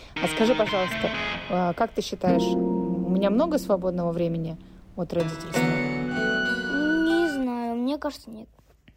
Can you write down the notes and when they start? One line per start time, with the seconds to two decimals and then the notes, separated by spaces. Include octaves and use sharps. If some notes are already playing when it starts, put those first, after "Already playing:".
0.17 D#4 A#4
0.67 C3 C6
0.92 A3
1.14 F2 G#4
2.27 F#3 A3 C4 E4 F4 A#4
5.20 E3
5.54 D3 E3 F#3 B3 D4 C#7
6.11 G2 A3 F#6
6.45 A#3 B5
7.10 G4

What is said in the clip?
А скажи, пожалуйста, а как ты считаешь, у меня много свободного времени от родительства? Не знаю, мне кажется, нет.